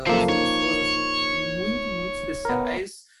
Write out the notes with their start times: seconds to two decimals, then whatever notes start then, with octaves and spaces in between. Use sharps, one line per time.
0.07 F#1 F3 A#3 C4 A4 E5 C7
0.29 D#4 C#5
2.45 B3 A#4